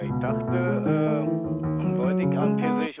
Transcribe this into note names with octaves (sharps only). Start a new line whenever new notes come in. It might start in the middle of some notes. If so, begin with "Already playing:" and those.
Already playing: C#2
B2
A3
B2
G#3
D#3
A3
E3
D#2
D#2
F#3
F#3
C#3
G#3
B3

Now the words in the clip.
Ich dachte, äh, wollte ich an für sich